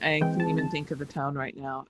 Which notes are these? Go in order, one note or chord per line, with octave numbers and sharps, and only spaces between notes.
E3 G#3 C4 G5
A5
A5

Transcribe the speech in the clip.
I can't even think of the town right now.